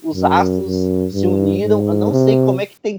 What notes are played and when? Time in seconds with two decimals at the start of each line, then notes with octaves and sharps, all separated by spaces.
0.14 F#2
0.63 F#2
1.13 G2
1.63 G#2
2.12 C3